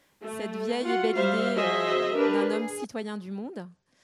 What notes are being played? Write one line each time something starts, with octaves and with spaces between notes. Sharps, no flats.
A3
F4 F#4 F#5
G3 C5 E5 F5
F#3 G#4 C5 D#5 E5
D4 G4 A#4 B4
G#4